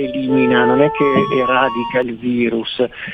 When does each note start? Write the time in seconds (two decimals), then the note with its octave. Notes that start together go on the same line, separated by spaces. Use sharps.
0.01 D5
0.27 A4
0.96 C#6
1.59 A#5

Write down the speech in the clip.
elimina, non è che eradica il virus,